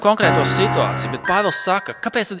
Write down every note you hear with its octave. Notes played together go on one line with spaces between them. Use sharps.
C2 F#2 C#5 F5 G#5 F#6
B5 G6 G#6 A#6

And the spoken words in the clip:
konkrēto situāciju, bet Pāvils saka, kāpēc,